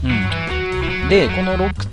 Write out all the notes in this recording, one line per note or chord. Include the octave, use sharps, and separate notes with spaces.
F#3
E3
F#3
E3
F#3
A3
F#3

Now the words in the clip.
うん。で、この 6,